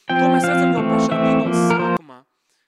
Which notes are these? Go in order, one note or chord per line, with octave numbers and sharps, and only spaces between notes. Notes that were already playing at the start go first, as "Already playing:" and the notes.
F3 C4 G5
F3 C4 F5
E3 A3 C4
E3 A3 C4 E5
F3 A#3
A#4
F3 A#3 C5